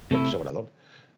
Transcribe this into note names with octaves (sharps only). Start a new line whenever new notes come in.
C3 A3 E4